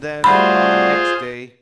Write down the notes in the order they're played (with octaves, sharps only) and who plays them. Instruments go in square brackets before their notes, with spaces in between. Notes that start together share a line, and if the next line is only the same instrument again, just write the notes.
[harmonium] G3 A3 F#4 [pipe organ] F4 G#4 C5 [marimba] B5